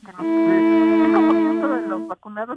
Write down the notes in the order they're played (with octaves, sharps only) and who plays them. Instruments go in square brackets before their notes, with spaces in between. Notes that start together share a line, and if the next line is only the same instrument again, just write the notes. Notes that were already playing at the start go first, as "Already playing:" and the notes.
[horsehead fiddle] A3 E4